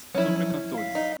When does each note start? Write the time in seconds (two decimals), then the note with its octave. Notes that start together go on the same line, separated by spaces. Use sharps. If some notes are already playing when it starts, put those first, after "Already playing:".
0.15 F3 F#3 C#4 E4
0.75 F5 B6
0.95 D#4